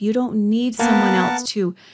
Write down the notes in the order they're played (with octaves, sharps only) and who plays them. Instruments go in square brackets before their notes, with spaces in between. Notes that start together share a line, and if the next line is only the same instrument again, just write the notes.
[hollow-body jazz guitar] A#3 [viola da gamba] B3 [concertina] A#4 F#5 A5